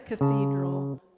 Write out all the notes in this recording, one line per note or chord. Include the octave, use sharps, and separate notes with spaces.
C#3 A5